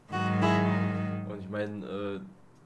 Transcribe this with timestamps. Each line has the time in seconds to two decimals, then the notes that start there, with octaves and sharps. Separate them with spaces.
0.13 G#2 D#3 F#3 F#4
0.41 E4 G#4